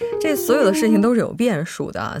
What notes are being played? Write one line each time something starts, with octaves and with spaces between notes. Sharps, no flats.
A#4
G#4
G4
F4
D#4 A#4
G4
D#4
D#4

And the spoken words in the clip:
这所有的事情都是有变数的。